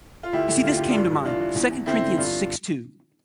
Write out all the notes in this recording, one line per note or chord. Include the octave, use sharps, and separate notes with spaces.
F4
D2 E4 G4
D2
D3 F4
D3 G4
D4 F4
G2
G2
E3 D4 F4
E3
E2
E2
D3 C4 E4
D3
G2 D4 F4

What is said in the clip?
You see, this came to mind. 2 Corinthians 6 2